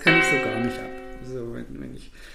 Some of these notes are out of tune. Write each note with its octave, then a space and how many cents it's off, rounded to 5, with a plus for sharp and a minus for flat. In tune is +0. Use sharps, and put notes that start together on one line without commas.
C4 +0 F#4 +30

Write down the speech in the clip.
kann ich so gar nicht ab. So, wenn, wenn ich,